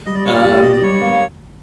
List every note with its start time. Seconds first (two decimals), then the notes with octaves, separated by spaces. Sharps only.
0.06 G3 D#5
0.15 D5
0.25 A#3 C#5
0.34 D5
0.45 G4
0.62 D4 D#5
0.72 D5
0.83 G3 C#5
1.01 A#3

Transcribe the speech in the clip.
Um,